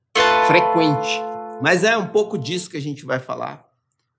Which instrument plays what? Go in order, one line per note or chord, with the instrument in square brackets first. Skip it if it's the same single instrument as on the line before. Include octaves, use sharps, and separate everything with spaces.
[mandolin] A3 F4 B4 A5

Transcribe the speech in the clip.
frequente. Mas é um pouco disso que a gente vai falar.